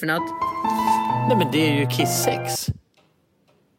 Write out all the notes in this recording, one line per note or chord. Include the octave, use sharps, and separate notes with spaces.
E4 B5
C6
A3 A5
B5
A5
B2 A5
B2
F3 F5
G5